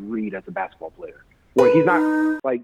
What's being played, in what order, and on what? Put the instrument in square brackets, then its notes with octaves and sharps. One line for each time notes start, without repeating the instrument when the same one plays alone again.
[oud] B4
[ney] D#4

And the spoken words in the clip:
read as a basketball player. Where he's not like